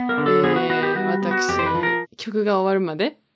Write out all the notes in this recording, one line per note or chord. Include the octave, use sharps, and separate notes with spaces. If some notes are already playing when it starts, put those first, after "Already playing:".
Already playing: B3
A#4
D3
A4
B3 G#4
F#4
B3 F#4
G4
G3 F#4
B3
F#4
F2 G4
C5
B4
F3
A#4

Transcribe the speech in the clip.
えー、私、曲が終わるまで、